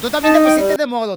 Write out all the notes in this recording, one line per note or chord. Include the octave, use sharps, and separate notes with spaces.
D#4 A5
G5
G3